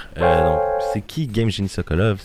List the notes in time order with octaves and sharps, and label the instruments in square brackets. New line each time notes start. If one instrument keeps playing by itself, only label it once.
[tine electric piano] A4 C5 C#5 F5 G5 G#5